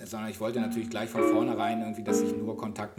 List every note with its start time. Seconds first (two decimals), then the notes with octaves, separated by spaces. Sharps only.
0.57 A#3
1.16 D#4 F4 G#4 C#5
1.58 F5
2.08 G#3 A#3 D4 G#4 A#4